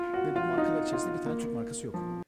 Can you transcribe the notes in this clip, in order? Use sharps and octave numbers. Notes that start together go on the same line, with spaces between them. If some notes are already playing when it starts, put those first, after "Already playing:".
Already playing: F4
F#4
F4
D#4
F4
A#3
F3